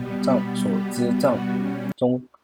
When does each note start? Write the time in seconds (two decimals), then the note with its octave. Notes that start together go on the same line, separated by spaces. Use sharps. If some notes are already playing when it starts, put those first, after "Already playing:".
Already playing: B2 G3 B3
0.20 B4
0.64 G4
1.09 F#4
1.53 B2 G3 C#4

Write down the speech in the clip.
障所知障中，